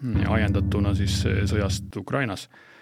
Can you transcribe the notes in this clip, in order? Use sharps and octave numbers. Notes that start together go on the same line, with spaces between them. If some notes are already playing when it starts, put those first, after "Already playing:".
E2 G2 A#2 D4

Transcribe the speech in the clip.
ajendatuna siis sõjast Ukrainas.